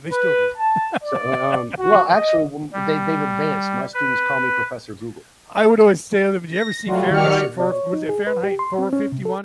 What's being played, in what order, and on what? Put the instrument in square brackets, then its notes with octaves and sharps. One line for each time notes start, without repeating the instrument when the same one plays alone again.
[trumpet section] B4
A5
D5
F#4
D#5
[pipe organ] G3
B4
[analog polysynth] A#6
F#3 G3 A3 F4 F#4
D#3 F#4 G4 D5 F6 C#7
[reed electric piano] D5
C#5
D#4
G#4
B4
G4
C6
C4
C#4
C3
A4